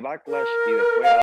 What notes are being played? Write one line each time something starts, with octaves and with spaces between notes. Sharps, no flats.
A#4
F5